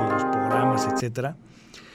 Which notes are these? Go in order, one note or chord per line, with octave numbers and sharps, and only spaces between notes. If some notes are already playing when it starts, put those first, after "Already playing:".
Already playing: C3 D#3 C4 D#4 G#4
F4
C3 G#3 C4 D#4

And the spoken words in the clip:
y los programas, etcétera,